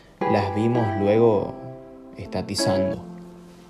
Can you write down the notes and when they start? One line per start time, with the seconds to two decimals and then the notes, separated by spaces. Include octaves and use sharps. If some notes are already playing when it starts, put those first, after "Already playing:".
0.21 G4 G#4 B4
0.75 E4 G4
2.58 C#4 E4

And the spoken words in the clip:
las vimos luego estatizando.